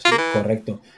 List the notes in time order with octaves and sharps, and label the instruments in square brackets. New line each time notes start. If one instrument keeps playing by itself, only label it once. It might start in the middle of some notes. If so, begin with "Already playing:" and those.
[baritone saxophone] F4
A#3
E3